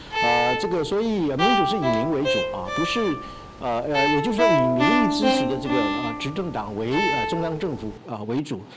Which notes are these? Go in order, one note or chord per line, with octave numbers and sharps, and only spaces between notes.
A4
G4
E4
C5
D5
A4
E4
D4
C4
D4
A4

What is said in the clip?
呃，这个所以民主是以民为主啊，不是。呃呃，也就是说，以民意支持的这个呃执政党为呃中央政府啊为主，